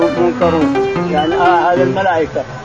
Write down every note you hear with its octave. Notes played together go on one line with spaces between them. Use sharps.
D5
B3
F2
C#4
G4
F3
F#7
G4
F4
C3